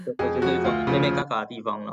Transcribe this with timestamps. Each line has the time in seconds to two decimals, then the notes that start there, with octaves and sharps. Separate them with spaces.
0.19 F2 G#4
0.42 F3 F#4
0.64 D2 F4
0.87 C#3 F3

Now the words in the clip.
对，就是一种妹妹嘎嘎的地方了。